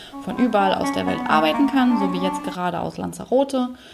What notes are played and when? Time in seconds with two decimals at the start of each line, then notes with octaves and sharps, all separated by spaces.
0.13 C#4
0.31 B3
0.37 C4
0.60 D4
0.83 C#4
1.07 B3
1.30 A3
1.53 A#3
1.76 C4
1.89 D4
1.99 C#4
2.24 D4